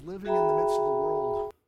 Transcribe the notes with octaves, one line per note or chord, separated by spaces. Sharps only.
F#4 G#4 E5 G5 A#5 B5